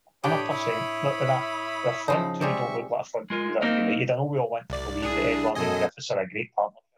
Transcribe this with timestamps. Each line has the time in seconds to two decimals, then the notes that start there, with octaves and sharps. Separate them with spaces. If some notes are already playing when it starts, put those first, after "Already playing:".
0.24 A2 D4 G4 C#5 G5 B5 D#6
0.51 E4
2.08 C#3 F3 D#4
2.41 C3 G3 G#3 E5 C#6
3.30 G#3 F4 A#4
3.62 A#3 C4 D#4 A#4
4.70 C2 D5
5.02 C2 D4 E4 G#4
5.55 F#2 B2 A4 D#5 G#5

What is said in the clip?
100% Look at that. The front two don't look like a front two that are united. I know we all want to believe that Edouard and Griffiths are a great partnership